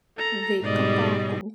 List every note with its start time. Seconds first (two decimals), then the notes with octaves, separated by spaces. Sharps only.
0.17 A4 A#5
0.63 G#2 B2 G3 D5 D#5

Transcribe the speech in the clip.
Việc có con cũng